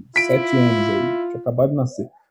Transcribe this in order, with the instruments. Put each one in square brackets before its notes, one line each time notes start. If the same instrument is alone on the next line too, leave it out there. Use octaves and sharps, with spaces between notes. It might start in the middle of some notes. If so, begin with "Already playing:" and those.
[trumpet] E4 [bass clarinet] F4 [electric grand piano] B6 D7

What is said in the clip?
sete anos aí, tinha acabado de nascer.